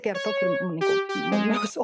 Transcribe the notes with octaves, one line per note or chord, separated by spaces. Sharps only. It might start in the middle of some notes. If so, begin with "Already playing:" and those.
C#5
G4
G4
G#3
D#6